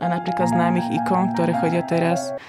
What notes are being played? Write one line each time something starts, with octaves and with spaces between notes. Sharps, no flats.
F3 F5 G#5
F5 G#5
A#2 A#5
F5 G#5
A#2 G5 A#5
F5 G#5
A#2 E5 G5
G5 A#5
G5
C3 F5 G#5
E5 G5
C3 E5 G5
C#5 F5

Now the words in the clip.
napríklad známych ikon, ktoré chodia teraz